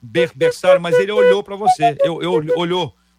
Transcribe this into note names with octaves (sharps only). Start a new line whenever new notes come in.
B4
B4
C#5
B4
B4
F#5
F5
C#5
A#4
B4